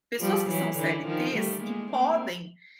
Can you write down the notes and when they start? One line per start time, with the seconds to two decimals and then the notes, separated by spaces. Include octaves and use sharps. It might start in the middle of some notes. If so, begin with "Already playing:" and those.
0.21 F3 G3
0.50 E3 F#3
0.78 D3 E3
1.07 D#3 F3
1.35 G3 A3
1.64 G#3 A#3
1.92 A#3 C4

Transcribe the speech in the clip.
Pessoas que são CLTs e podem